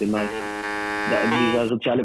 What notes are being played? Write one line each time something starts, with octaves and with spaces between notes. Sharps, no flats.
G#2
A2
G#2
G#2
D#3
E3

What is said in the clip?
den meisten. Da, dieser soziale